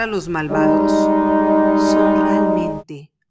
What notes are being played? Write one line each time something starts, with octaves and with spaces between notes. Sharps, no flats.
G3 G#3 D#4